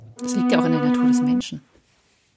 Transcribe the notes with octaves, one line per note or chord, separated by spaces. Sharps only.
B3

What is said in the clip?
das liegt ja auch in der Natur des Menschen.